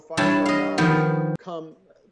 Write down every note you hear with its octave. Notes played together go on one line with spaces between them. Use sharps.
G3 D4 E4 C#5 A5
D#5 F5
D#3 F3 B3